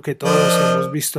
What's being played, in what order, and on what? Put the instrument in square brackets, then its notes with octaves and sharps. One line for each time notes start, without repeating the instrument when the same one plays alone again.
[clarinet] F3 [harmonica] D4 D#5 [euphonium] A#4